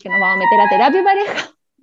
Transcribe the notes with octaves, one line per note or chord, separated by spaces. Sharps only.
B5
A#5
G#5